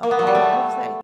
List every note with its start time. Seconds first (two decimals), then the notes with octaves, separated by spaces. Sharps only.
0.03 A#3
0.11 B3
0.19 F#3
0.27 G3
0.35 A3